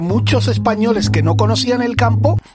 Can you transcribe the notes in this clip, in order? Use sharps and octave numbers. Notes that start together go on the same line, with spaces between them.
G#2 G3
G#3
D4
G#2 C4
G#2 A#3
C4
A#3